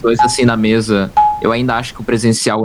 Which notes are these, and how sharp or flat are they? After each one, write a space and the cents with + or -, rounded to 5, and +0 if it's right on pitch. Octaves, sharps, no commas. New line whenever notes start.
G#5 +35
G#5 +20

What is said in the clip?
dois assim na mesa, eu ainda acho que o presencial